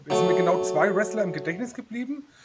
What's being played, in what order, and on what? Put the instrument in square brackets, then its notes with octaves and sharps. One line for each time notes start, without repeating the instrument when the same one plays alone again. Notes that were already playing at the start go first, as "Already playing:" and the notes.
[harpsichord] F#3 A3